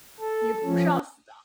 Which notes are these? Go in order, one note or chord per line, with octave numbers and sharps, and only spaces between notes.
A4
F3 C#4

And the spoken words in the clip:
女仆是要死的。